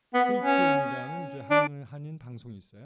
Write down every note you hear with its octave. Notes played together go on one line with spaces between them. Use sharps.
B3
C#4
D4